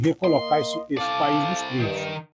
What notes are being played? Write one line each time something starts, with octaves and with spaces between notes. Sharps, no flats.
A#3 D#5 C6
C4 A4 D5 F5 A5
G2 D#3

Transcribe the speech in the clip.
recolocar esse, esse, país nos trilhos.